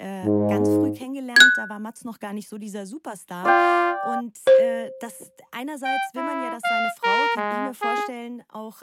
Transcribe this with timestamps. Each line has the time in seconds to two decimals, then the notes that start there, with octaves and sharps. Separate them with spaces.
0.25 G#2
1.36 F#6 G#6
3.45 F4 D5 G5
4.47 C5
5.85 G5
6.17 E4
6.64 F5
7.03 A#4
7.37 G#3
7.82 G#4